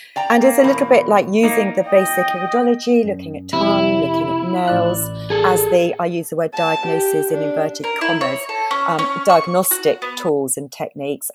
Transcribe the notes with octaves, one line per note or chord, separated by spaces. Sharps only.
D5 G5 A#5
A#3
E2 B2
A#3 D#4
D#5 G5
F#2
F2 C3 E4
A1 D5 F#6
G#4 A4
A5
G4
D4
A#4
E4
C#5
A4
C#4
C#4
C#6
F#4
B3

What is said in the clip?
And it's a little bit like using the basic iridology, looking at tongue, looking at nails, as the, I use the word diagnosis in inverted commas, um, diagnostic tools and techniques.